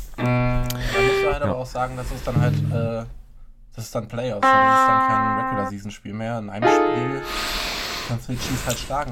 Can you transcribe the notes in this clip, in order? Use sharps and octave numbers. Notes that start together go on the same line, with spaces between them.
B2
G4
G#2 D3
C4
D#4 F4 G#4 A4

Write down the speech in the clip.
Ja, da musst du halt ja. aber auch sagen, dass es dann halt äh, das ist dann Playoffs, ne? das ist dann kein Regular Season Spiel mehr. In einem Spiel kannst du die Chiefs halt schlagen.